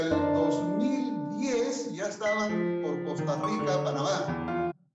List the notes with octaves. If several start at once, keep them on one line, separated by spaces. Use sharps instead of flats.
D4 A#4 C5 D5 D#5
B6
F3
D#3
C#6
D3
E2
F4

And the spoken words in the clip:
el 2010 ya estaban por Costa Rica, Panamá.